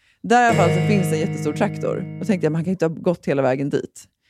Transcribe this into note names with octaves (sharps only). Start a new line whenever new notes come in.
G#2 D#3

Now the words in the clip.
Där i alla fall så finns det en jättestor traktor. Och tänkte jag, man kan inte ha gått hela vägen dit.